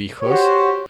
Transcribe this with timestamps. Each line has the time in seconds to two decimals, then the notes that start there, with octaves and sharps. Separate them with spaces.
0.21 C#5
0.25 G4
0.29 F#4
0.33 C5